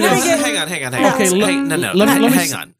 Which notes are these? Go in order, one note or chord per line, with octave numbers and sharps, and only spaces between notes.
B3
C#4
D4
C4
C4
C#4
C#4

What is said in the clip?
this. get- hang on, hang on, hang No. on. Okay, Hang- no, no. let, me- let me hang s- on.